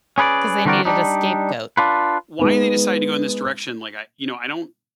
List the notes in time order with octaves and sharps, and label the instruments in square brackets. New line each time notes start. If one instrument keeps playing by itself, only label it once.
[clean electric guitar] C#4 G#4 B4 C#5 D5
D3 E3 C4 F#4 A#4 D5
G3 D4 D#4
D4 F4 B4
[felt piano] G#3 B3 D#4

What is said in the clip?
Because they needed a scapegoat. Why they decided to go in this direction, like I, you know, I don't